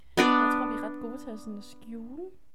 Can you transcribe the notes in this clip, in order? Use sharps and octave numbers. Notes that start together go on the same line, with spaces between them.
B3 D4 D5